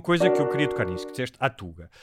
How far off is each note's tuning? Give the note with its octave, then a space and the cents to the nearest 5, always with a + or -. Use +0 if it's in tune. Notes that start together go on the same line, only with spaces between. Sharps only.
D4 +0 F#4 +0 A#4 +0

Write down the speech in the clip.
coisa que eu queria tocar nisso, que disseste à Tuga.